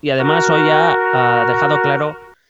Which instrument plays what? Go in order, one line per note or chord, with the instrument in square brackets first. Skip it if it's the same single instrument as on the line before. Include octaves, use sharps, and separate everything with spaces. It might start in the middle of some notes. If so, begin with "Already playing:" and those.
[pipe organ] F#4 A#4